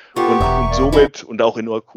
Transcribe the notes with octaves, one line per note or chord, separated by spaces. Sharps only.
B3 F4 G4 A4 C#6
E1 E5 G#5 A#5
A#3 D5
F2 G#2 C#3 G3 C#4 E4 D#5